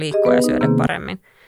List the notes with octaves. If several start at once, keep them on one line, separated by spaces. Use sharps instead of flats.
G4 G#4 D#5
B3 B4
D#4
C3 D#3 A#3 C4 G#4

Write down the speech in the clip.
liikkua ja syödä paremmin.